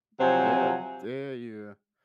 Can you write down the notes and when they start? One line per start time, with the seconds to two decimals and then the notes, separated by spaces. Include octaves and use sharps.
0.20 C3 F3 F#3 C5 G#5